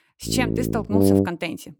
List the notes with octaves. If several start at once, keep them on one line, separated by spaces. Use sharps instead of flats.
A1
G2